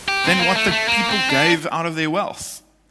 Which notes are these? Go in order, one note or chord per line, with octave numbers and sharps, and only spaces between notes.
G4
C4
A#3
A3
A3
A#3
C4
D4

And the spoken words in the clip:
than what the people gave out of their wealth.